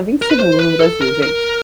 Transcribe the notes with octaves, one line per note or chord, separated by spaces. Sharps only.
A#4
B4
C5
B4
A4
A#4
A#4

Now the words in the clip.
20 segundos no Brasil, gente.